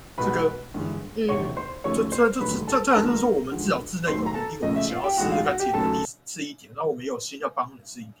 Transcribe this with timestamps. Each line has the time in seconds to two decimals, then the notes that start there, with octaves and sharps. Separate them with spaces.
0.18 B1 B2 G#3 B4 B5
0.74 G1 G2 E3 G#3
1.29 E1 D2 C3 E3 C#5 C#6
1.57 C5 C6
1.84 D#2 C#3 F3 A3 C#5 C#6
2.12 C5 C6
2.39 E1 D#2 D3 F#3 A3 B4 B5
2.67 A4 A5
2.91 A5
2.96 D2 D3 F3 A3 A#4 A#5
3.51 D2 D3 F3 G#3
4.07 D#2 D#3 F#3 A3 C5 C6
4.26 A#5
4.34 A4 A5
4.62 C#2 C#3 F3 A3 D#5
4.76 E5
4.90 F4 F5
5.04 G4 G5
5.17 B1 A2 E3 G#3 F#4 F#5
5.31 F4 F5
5.45 F#4 F#5
5.59 G4 G5
5.73 D#2 C#3 F#3 A3 A4 A5